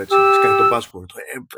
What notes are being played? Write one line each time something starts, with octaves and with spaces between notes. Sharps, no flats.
G4 E6